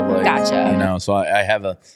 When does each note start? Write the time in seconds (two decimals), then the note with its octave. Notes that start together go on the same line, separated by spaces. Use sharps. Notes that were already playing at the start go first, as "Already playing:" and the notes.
Already playing: C4 G#4 D#5
0.09 G#3
0.23 G#4
0.37 D#5
0.52 C4
0.66 G#3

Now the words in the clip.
Like, Gotcha. You know, so I, I have a.